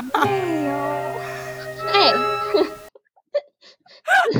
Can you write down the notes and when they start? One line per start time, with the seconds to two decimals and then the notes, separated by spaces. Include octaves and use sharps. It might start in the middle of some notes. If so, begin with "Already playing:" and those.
0.24 C3 D#5 F5
1.81 G#4 C#5 E6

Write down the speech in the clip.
累哦，哎。